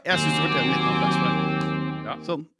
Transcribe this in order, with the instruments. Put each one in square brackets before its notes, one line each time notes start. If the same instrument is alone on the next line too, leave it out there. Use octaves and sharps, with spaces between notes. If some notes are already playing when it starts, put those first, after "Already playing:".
[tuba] D#2 [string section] F#3 G#5 D6 [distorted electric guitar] C4